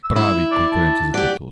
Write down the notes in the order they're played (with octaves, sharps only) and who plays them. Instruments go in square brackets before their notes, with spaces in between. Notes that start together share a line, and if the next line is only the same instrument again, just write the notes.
[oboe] E6
[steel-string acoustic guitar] E4
[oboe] D5
A5
[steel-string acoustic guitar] G4 D5 [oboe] F#5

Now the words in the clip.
Pravi konkurenti za titulu.